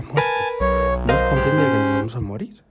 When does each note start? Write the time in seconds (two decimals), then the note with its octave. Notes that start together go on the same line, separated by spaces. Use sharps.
0.17 A#4 B4 G#5 A5
0.60 B1 C#5
1.09 A#4 C5 D#5 F5
1.36 G#2 G#3 G4
1.58 C#4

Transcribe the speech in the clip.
muerte, no es consciente de que nos vamos a morir.